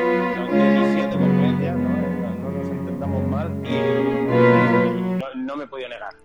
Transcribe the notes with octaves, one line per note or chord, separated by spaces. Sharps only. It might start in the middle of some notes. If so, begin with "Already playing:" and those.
Already playing: F#3 B3 F4 B4
C#3 G#3 C#4 F4
F#2 C#3 F#3 B3
F#2 F3 G#3 B3
F#2 C#3 F3
F#2 C#3 G#3
B2 A#3 C#4 G#4
B2 F#3 A#3 F4 B4
F#3